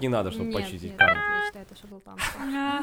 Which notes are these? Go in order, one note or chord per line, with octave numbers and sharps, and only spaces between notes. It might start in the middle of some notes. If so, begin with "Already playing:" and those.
G5
E5
G#4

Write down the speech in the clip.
не надо, чтобы нет, почистить нет, карму? Нет, я считаю, это шарлатанство.